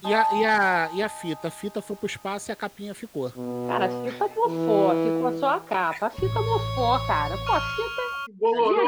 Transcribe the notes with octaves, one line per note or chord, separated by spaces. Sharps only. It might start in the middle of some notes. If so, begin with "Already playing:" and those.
D#4 C5 G#5 A5
B2
E3
A1 C#5
C#6 F6 F7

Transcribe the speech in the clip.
E a, e, a, e a fita? A fita foi pro espaço e a capinha ficou. Cara, a fita mofou, ficou só a capa. A fita mofou, cara. Pô, a fita Bolorou.